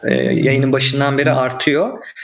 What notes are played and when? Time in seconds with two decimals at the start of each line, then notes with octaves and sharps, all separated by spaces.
0.09 G3
0.26 G3
0.34 E3
0.42 D3
0.50 B2
0.59 C3
1.24 C3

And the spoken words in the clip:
Ee, yayının başından beri artıyor.